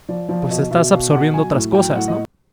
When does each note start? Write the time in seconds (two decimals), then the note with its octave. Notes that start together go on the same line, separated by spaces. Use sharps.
0.09 F3 D5
0.28 F3 D5
0.50 B2 D#5
0.71 B2 E5
0.92 B2 F5
1.12 B2 F#5
1.33 F#3 G#5
1.54 A2
1.74 F#3 G5
1.96 A2 F#5
2.08 D#5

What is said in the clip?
pues estás absorbiendo otras cosas, ¿no?